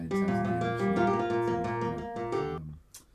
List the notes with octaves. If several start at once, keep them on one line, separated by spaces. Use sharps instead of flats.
G3
A#2
A#2
A#3
G3
A#2 F4
G4
A#3
F4
A#2
A#3
A#2
A#3
A#3
A#2
D3 G4